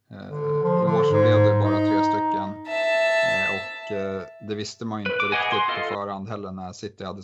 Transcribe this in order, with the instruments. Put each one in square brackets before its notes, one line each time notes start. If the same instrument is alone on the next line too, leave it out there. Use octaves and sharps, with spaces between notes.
[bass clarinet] D3
F3
D3
G#2
D#4
[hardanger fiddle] E5 A5
[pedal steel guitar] B4
D6
G#4 B4 D#5 F#5 G#5
C6
F4 A4 D#5 F5